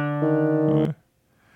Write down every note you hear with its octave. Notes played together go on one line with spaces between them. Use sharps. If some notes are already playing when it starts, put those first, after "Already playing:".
Already playing: D3 D4
D#3